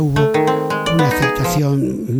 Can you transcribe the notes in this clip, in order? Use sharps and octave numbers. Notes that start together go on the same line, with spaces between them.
A3
D#3
C4
G#3
D5
B3
D#4
G#4
F3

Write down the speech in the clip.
hubo una aceptación